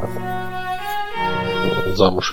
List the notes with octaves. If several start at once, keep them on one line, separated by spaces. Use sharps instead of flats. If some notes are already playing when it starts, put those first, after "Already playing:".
Already playing: A#2 F#3
F#4
F#4
G#4
F#2 D#3 F#3 A#4
A#4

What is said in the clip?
это, замуж